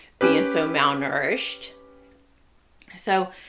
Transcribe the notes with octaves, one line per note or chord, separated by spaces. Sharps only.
C#4 G4 B4